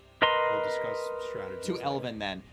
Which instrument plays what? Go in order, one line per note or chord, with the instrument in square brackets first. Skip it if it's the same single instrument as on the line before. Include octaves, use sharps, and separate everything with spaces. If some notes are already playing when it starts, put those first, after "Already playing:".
[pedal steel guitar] A#4 B4 D#5 A#5 C6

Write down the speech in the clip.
We'll discuss strategies. To later. Elvin, then.